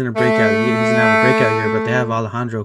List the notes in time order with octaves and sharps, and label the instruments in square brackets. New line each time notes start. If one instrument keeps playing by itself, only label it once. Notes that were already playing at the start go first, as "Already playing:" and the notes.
[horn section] A3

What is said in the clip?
in a breakout year. He's gonna have a breakout year, but they have Alejandro